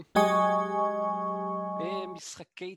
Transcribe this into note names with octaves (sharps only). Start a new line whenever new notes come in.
F#3 G#3 G4 D#5 G#5 C#6